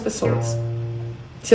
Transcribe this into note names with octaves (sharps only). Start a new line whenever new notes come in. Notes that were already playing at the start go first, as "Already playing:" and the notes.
A#2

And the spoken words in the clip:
pessoas. Se